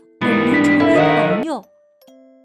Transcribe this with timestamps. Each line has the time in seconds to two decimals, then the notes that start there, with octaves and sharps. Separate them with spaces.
0.21 G#2 E3 G3 A#3 B3
0.53 D4 B6
0.80 E4 A4 A#4 F5
0.95 D#3 E4 D#5 E5 F#5
1.25 A4 D#5